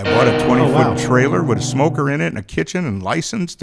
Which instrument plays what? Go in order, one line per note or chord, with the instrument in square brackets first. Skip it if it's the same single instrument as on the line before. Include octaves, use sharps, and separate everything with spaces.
[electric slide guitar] B2 D3 D#4 A#4 D#5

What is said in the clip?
I bought a 20 Oh, foot wow. trailer with a smoker in it and a kitchen and licensed.